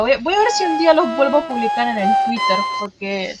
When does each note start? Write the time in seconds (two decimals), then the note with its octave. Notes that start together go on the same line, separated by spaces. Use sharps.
0.37 G#5
1.00 E4
1.53 G#5
2.01 G5
2.37 C6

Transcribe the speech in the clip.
Voy, voy a ver si un día los vuelvo a publicar en el Twitter porque